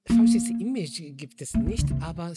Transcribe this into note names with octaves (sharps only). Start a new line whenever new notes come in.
A#3
A3
A#3
D3
C3